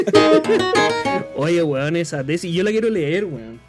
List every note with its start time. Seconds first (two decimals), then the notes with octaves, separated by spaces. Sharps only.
0.15 D#3 G#3 D#4
0.44 D#2
0.59 F#4
0.75 D#3 G#3 G#4
0.89 A#4
1.05 C#4